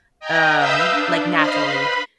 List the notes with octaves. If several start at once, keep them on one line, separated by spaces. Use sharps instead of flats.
D#5 G5 G#5 A#5
B4 E5 F5 D#6 E6 G6
D4
C5 D#5 F5 B5 C6
B4 B5